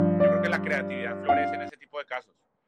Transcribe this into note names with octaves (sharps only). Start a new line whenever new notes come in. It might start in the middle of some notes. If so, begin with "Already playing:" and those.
Already playing: G2 F3
D5
F5